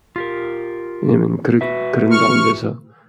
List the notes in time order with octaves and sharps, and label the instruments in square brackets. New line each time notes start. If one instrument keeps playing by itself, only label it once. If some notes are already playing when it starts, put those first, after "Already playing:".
[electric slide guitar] F4 G4 A#4
F#4 B4 E5
[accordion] C#6 F6